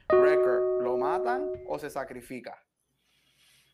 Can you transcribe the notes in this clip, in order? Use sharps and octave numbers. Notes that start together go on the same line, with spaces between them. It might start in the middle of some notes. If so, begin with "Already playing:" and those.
F#4 D#5